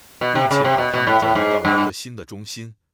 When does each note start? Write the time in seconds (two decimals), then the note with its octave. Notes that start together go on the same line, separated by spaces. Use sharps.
0.21 B2
0.35 C3
0.51 C#3
0.65 C3
0.78 B2
0.94 B2
1.07 A2
1.22 A2
1.35 G#2
1.65 G2